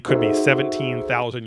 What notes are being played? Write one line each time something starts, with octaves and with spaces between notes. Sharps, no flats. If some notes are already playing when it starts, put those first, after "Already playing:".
D#4 F#4 G#4 A4 C5 E5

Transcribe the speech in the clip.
could be 17,000